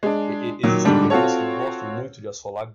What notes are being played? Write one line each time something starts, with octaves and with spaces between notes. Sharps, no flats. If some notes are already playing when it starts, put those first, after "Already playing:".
G#3 D4
A#2 D#3 F#3
G#2 D3 G3 D4
C4 F4 F#4 A4 C#5